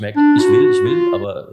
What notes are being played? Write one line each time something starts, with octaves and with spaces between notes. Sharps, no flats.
D4
F#4
F#4
F4